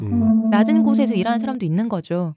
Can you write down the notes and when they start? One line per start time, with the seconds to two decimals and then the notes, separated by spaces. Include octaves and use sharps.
0.11 A#3
0.21 A3
0.43 A3
0.54 A3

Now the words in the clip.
음. 낮은 곳에서 일하는 사람도 있는 거죠.